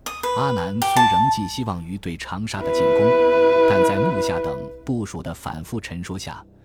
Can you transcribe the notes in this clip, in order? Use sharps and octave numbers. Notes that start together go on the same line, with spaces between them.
D#6
B4
G4
A5
E4 B4